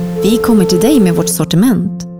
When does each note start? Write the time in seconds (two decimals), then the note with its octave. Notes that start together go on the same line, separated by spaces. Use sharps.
0.15 A4